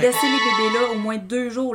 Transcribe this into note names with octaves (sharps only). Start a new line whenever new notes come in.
A4 B5 C#6 A6 B6